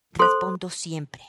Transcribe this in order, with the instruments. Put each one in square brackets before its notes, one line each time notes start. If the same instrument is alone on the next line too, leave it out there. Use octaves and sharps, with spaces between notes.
[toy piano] A4 C5 C6